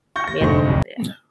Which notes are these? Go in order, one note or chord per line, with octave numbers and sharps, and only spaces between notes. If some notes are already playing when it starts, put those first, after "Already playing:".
C#6 G6 A#6
A#6
F1 G#2 D3 A3 C5 C#6
D#1 C2 F2